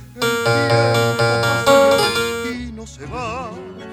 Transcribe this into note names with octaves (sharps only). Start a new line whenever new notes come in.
A#3
A#2
A#2
A#3
A#2
A#3
A#3 C#4
A#3
G#4
F4
A#3